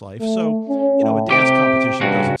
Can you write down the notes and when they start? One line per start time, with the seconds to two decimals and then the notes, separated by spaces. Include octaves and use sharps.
0.20 A3
0.69 C#4
1.02 A2
1.31 C3 G4 G5
2.01 G2 C#3 F#4